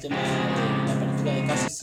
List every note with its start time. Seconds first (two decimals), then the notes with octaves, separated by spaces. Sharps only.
0.11 C#3 F3 G#3 C4 G4
0.34 G#4
0.48 G#4
0.57 G4
1.26 D#4
1.49 B2 G#3 C4 D4